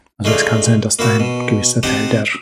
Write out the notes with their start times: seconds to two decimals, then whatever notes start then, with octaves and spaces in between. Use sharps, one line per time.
0.25 G#3 A3 D#4 F4 D5
0.99 A#3 E4 F#4 E5
1.20 B2
1.83 C4 D#4 G4 F#5 G5 A5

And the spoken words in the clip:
Also es kann sein, dass da ein gewisser Teil der